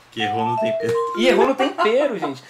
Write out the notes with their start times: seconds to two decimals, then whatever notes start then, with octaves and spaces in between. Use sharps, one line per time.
0.20 F#5
0.39 A5
0.58 E5
0.80 A#4
0.95 C6
1.15 F4
1.31 G4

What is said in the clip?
Que errou no tempero. E errou no tempero, gente.